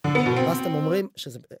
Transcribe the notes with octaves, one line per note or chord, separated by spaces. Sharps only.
D3
B3
B2
C4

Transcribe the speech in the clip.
ואז אתם אומרים שזה,